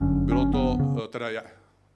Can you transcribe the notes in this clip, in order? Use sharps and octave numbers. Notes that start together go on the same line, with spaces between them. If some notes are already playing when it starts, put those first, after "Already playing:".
Already playing: G1 F#2 D3 C#4
C#4
B3
C#3